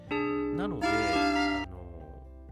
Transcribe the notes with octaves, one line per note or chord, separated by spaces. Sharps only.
D4 G#4 A5
D#4 E4 G4 F5
D4 G4
A#5 B6